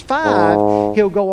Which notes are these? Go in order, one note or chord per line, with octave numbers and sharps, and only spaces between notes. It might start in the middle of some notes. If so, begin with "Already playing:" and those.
G#2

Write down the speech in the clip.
5, he'll go